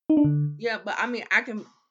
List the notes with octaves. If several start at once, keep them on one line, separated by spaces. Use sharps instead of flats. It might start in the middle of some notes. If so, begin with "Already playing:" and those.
D#4
D4
D3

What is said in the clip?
Yeah, but I mean, I can,